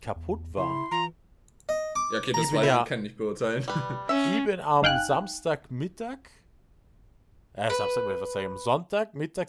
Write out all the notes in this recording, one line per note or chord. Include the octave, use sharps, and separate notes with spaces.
E2
C#3 E4 C6
E3 F4 A#5
D#5
D6
A#5
E4
G3 B4
C#4 C#5 E5
G1 D#4 F5 G5 G#5 F#6
B4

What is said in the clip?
kaputt war. Ja, okay, das ich weiß ja, ich, kann nicht beurteilen. ich bin am Samstagmittag, äh, Samstag, was sage ich, am Sonntagmittag